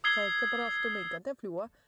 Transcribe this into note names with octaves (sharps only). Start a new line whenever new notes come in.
D#6 E6 G#6 C7 G7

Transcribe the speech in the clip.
þetta er bara allt og mingandi að fljúa,